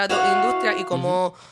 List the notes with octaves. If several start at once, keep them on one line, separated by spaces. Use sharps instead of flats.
E4 F#4 C#5 F5 F#5